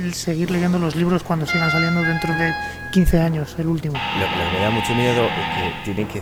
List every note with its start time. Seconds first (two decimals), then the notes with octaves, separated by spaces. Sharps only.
1.49 F5
2.03 G#5
3.95 E2 G2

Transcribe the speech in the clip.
seguir leyendo los libros cuando sigan saliendo dentro de 15 años, el último. Lo, lo que me da mucho miedo es que tienen que